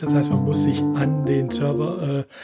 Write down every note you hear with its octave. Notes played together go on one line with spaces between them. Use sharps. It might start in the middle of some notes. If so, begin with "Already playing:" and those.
D3
G2
D3
D3
C4
F4
A#3
F4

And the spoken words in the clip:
Das heißt, man muss sich an den Server, äh,